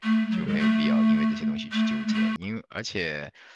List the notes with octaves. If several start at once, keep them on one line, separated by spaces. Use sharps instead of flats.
A3
F#3
G#3
A3
A3
G#3
A3